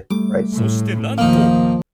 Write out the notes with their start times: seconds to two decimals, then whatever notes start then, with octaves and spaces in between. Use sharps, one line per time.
0.11 G3 A3 D6
0.54 A2
1.18 D#2 D#3 F3 A#3 D#4 F5